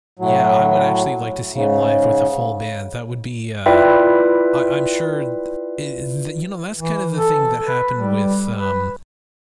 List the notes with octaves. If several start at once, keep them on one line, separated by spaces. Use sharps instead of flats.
A2 F#3
G#2 C#3
E4 F4 B4 D5 E5 G5
E3
A4
B4
G3
B4